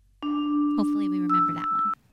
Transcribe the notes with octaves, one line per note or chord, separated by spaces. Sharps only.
D4
E6